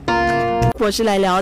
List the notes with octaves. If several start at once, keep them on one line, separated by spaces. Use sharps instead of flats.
A#3 F4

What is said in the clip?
博士来聊。